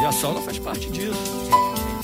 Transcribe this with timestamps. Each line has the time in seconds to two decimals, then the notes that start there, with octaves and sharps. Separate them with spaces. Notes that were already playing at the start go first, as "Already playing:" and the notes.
Already playing: B3 A5
0.11 G3
0.31 G3
0.51 G3
0.72 G3
0.92 B3
1.12 G3
1.32 B3
1.52 D5 B5
1.73 A3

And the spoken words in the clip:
E a sauna faz parte disso. Sim, sim.